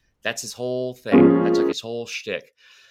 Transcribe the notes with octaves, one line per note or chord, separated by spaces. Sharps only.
F3 G#3 A#3 C#4